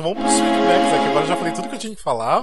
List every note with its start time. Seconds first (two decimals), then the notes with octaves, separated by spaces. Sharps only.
0.16 A3 C4 C#4 E4 G#4 F5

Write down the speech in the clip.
Vamos pros feedbacks, aqui agora eu já falei tudo que eu tinha que falar.